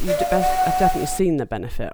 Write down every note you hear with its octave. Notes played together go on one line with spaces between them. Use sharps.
D5
F5
D5
F#5